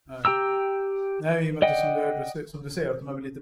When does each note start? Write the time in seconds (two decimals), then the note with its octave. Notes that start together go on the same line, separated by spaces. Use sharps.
0.25 G4 G5 A#5 E6
1.62 D5 D#5 F#5 G5